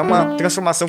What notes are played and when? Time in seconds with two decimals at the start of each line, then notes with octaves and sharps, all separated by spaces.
0.03 F#4
0.08 A3
0.14 E3
0.19 D4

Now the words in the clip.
uma transformação